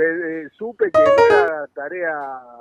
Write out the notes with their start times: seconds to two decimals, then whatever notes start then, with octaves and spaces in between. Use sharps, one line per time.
0.94 D#5
1.06 C#5
1.18 A#4
1.30 G#4